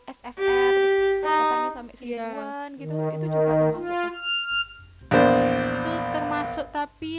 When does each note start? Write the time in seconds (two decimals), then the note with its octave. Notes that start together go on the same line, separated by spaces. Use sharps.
0.39 G4
1.25 D#4
2.80 D#3
3.11 D#3
3.75 F4
4.15 F6
5.11 A#1 E2 C5 D5